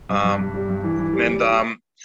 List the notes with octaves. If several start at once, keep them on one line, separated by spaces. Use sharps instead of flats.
G2
G2
G2
G3
G2
E3
E3
G3
G3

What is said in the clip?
Um, and um,